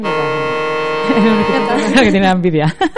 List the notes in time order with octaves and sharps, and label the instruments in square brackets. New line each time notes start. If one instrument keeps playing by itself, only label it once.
[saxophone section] F2 D3 D#3